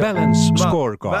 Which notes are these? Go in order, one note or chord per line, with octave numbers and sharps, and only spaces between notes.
G#2 E3 A3